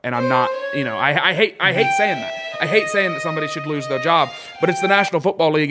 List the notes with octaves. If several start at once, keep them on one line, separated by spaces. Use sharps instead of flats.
C5
C#5
G5
E5
D#5
D#5
F5
G5